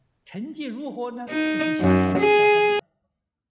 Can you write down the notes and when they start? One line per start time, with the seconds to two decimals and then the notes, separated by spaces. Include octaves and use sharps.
1.29 D#4
1.81 F#2
2.19 G#4